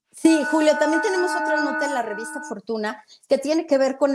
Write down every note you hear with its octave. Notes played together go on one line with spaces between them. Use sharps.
D#4 A5 F#6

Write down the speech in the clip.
Sí, Julio, también tenemos otra nota en la revista Fortuna que tiene que ver con